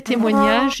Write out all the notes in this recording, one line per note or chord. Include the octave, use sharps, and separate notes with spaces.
A3
B3
G#3
D#4
C#4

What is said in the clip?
témoignages